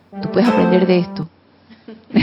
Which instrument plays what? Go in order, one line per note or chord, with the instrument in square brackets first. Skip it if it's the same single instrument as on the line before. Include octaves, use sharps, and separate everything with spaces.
[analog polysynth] G3
A3
G3
[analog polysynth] A3 [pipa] B3 E4 A4 C5
[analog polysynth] G3